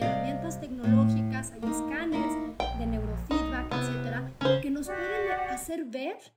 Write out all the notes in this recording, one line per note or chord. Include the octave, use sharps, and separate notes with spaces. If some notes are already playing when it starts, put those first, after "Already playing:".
C3 G3 D5 D#5 F5
A2
A#3 D#4
A#3 D#4 E4
A#1 G5
B1 D#4
C3 B3 E4
C#3 C#4 C5
F#4 G4 D5 F#5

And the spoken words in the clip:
herramientas tecnológicas, hay escáneres de neurofeedback, etcétera, que nos pueden hacer ver